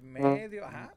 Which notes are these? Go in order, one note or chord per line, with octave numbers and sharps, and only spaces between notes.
C#3